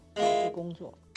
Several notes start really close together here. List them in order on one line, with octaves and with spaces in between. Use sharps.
G#3 A#3 F4 E4